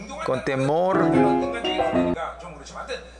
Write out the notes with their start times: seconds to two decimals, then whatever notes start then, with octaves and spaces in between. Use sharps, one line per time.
0.93 D3 E3 E4 F#4
1.13 C4 F4 G#4
1.42 C#5
1.64 D#4 F#4 F7
1.78 C5 E5 G5
1.93 F2 F3 D#5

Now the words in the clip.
con temor.